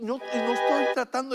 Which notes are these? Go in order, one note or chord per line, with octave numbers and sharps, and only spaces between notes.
G4 B4 D#5 G#5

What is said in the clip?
no, no, estoy tratando